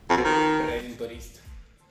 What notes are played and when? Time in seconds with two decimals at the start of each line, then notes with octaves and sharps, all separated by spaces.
0.09 F2
0.17 B2
0.25 D#3